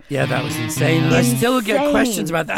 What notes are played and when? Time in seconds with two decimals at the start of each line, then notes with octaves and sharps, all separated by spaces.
0.22 D3
0.36 D3
0.49 D#3
0.77 C3